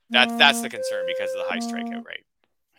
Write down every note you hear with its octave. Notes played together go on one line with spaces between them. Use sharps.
A#3
C5
A#3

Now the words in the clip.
That's that's the concern because of the high strikeout rate.